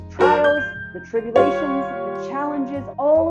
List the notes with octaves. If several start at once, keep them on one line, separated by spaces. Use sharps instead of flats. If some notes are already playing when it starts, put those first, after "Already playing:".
F#3 F#4 A#4 C5
G6
G3 F4 C#5